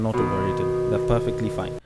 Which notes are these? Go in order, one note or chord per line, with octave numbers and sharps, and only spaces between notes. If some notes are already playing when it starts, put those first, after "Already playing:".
B2 D#3